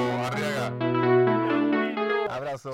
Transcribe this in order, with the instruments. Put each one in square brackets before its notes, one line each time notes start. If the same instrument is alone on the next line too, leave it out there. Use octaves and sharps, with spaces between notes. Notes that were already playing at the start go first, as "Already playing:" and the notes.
Already playing: [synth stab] B2 F#4
B2
G#3
B2
B2 E4
E4
B2 F#4
A3 E4
A3 D4
A3 F#4
A3 G#4
G#4